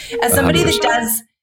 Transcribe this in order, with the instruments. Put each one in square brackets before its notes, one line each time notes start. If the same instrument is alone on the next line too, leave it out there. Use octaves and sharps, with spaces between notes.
[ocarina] A#4
[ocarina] G#4 [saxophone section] A#4
[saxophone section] D#4